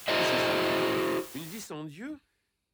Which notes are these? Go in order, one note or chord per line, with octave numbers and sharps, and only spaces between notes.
E4 F#4 G#4 C5 D#5 E5